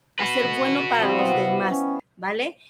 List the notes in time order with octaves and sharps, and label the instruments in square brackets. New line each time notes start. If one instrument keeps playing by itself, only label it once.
[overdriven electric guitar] F#4 B4
[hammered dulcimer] F3 G3 E4 [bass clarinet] C4
[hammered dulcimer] B3
[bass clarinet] C3
C#4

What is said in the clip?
A ser bueno para los demás, ¿vale?